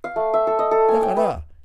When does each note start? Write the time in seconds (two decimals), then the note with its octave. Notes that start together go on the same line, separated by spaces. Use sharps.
0.04 F5
0.16 A3
0.34 E5
0.47 A4
0.59 D#5
0.71 A4
0.89 G#5
1.02 G5
1.17 B4